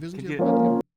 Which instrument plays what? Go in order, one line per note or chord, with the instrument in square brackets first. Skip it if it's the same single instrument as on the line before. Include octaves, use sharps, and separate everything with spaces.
[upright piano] F3 A#3 C#4